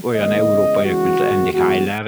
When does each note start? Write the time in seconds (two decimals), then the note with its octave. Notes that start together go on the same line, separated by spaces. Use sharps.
0.14 F#1 E2 D#3 A#3 D#5
0.49 E2 C#3 G#3
0.83 E2 C#3 E3 G#3 F#4
1.18 A#1 G#2 D#3
1.52 E2 B2 G#3 F#4